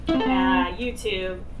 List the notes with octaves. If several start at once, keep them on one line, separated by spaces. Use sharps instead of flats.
E4
C4
A4
C4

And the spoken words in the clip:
uh, YouTube,